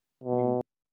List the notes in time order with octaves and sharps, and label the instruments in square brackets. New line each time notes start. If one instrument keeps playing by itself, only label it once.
[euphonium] B2